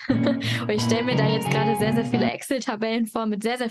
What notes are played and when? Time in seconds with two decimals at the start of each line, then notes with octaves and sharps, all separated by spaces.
0.11 A#2 A#3 C#4
0.43 A#2 A#3 E4
0.77 A#2 A#3 E4 B4 B5
0.94 B4 B5
1.11 C#3 F#3 C#4 A#4 A#5
1.28 A#4 A#5
1.45 C#3 F#3 C#4 G#4 G#5
1.80 C#2 B2 A#3
2.13 B2 A#3 F#4 F#5